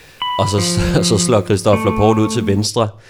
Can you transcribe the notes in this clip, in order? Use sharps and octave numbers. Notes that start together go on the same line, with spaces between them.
B5
F3
A3